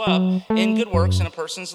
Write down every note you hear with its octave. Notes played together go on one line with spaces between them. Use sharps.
F#3
A3
F#2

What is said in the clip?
up in good works in a person's